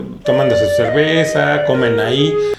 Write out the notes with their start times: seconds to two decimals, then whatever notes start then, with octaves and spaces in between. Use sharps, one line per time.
0.25 D5
0.84 F5
0.88 D#5
1.15 D#5
1.45 D5
1.74 A#4
2.04 G#4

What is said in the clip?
Tomándose su cerveza, comen ahí,